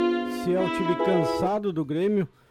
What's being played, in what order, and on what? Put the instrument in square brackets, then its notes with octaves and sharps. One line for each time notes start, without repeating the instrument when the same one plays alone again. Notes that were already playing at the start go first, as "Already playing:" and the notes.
Already playing: [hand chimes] B3 D4 G#4 C5 [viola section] F4
[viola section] E4
[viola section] E4 [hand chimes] F4 G#4 B4 E5 G#5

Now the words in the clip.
Se é o time cansado do Grêmio,